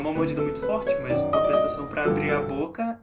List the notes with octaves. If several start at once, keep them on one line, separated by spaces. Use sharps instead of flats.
D2 C3 E3 B4
A4
B4
C#5
F#2 D#3 D5
D#5
D5
D#5
G2 D3 F3 A4
A4